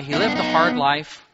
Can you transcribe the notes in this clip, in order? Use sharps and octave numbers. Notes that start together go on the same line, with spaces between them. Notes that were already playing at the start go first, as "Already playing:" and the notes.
B3 E4
D#4
D4
D#4
B3